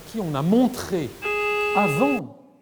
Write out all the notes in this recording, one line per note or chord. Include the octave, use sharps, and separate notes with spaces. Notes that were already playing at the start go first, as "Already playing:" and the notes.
G#4 E7